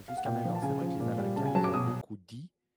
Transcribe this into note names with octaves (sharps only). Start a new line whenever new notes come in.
F5
F#5
A#2 G5
F3
A5
C#3 G#5
F3
A#2
G3
C#3 A5
G#5
F#3 A5
D6
B2 D#6